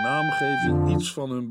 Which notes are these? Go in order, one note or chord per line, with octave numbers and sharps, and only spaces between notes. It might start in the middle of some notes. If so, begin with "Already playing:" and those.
Already playing: G5
F2 D3 F3